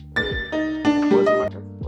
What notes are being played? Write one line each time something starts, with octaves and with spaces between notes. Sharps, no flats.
A6
D#4
D4
G3
D#5